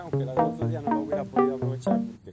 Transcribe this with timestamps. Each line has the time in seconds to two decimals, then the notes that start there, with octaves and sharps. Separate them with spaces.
0.13 C#3
0.37 E3 A#3 D#4
0.62 A#2
0.87 A#3 D#4
1.12 G3
1.36 B3 G4
1.62 B2
1.87 G3 A#3